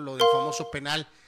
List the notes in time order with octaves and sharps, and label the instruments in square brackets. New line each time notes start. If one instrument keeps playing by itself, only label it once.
[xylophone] A#4 F5 C6